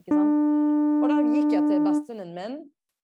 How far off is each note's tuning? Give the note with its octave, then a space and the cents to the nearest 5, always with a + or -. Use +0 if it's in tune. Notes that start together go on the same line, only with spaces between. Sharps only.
D4 +25